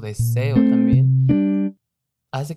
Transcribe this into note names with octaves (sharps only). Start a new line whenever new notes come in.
A#2
A3 C4
C3
G3 A#3 D4